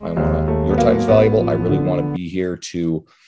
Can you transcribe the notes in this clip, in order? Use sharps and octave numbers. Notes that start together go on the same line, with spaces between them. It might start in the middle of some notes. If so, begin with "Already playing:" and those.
Already playing: G#3
D#2 G#3
D#2 A3
B3
F#3 A#3
A1 B3
F3
D3